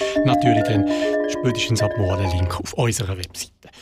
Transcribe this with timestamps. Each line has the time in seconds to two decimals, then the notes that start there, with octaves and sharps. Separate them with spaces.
0.01 G4 D#5
0.16 D4 D#5
0.30 D4 F5
0.45 D4 F5
0.57 D#5
0.61 B4
0.68 D5
0.75 D4
0.90 F4 D#5
1.02 D#5
1.05 G#4
1.13 D#5
1.20 F4 D5
1.35 F4
1.49 F4
1.64 F4
1.80 F4 D#5
1.91 D5
1.94 F4
2.03 D#5
2.10 C5 B5
2.24 F4 G#5
2.39 C5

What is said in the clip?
natürlich dann spätestens ab morgen einen Link auf unserer Webseite.